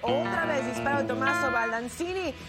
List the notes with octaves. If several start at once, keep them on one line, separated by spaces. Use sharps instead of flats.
A#2
G3
A#2
A3
A#2
A2
A2
F4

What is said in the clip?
Otra vez disparo de Tommaso Baldanzini.